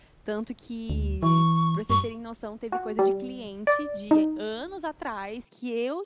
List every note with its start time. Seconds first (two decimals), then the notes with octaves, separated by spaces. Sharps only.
0.90 D2
1.23 E3 C#6
1.90 G2 C#6
2.72 F#4
2.99 G3
3.67 D5
4.11 D#4